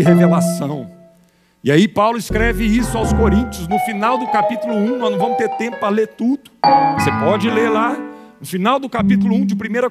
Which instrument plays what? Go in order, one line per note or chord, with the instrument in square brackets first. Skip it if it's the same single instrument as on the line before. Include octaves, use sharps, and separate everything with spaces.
[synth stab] F3 E5
[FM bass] F1 [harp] F#4
[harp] A2 C3
[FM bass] D2 [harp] G#3 B4 F5
[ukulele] F#5
F#5
A4
G#5
D#5
A#4
B4
B4
G5
A#5
C#5
[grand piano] D#3 C#4 [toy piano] G#5
[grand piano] A2 B6 D#7
A3 B3 D4
[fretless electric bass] G3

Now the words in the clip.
revelação. E aí Paulo escreve isso aos Coríntios, no final do capítulo 1, nós não vamos ter tempo para ler tudo. Você pode ler lá, no final do capítulo 1 de 1